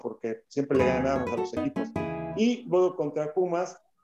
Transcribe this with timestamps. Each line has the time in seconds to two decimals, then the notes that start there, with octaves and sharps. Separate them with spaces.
0.75 C#5
0.79 D#2 C#3 F#3 G#4 B4
1.16 C#5
1.27 B4
1.37 F#4 A4
1.57 B3 D#4
1.76 A3 C#4
1.96 D#2 C#3 E3 E4 G#4